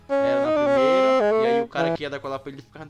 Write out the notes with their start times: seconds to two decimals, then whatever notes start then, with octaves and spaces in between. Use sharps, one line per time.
0.10 C#4
0.45 D#4
0.56 D4
0.67 C#4
0.77 C4
1.20 G#3
1.32 A3
1.45 A#3
1.78 E3